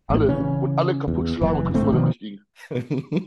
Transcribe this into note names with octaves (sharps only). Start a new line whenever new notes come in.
A1
C#3 E3 C#4
E2
F#1 E3
A1 G#2 A3 C4
G2 B2 D#3 F3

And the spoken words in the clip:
Alle. Und alle kaputt schlagen und kriegst immer den richtigen.